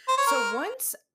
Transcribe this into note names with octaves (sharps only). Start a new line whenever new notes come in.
C5
C#5
A#4